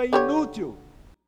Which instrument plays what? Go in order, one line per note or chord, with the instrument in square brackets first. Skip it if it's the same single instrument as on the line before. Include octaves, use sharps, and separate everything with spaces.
[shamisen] D3 G4 C#5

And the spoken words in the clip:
é inútil,